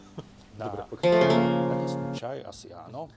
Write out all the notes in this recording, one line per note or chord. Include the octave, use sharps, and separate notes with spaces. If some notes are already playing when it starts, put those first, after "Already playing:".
F3
A3
C#3
A#3